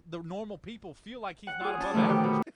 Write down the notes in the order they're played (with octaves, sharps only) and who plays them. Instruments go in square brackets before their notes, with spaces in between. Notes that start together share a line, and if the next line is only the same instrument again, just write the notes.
[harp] F#5
F4 G#4
C#4 A5
B2 D3 D#3 F3 A3
G4
B2